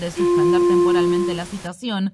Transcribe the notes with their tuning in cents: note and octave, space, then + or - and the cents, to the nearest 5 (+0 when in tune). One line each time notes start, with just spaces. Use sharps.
F4 +5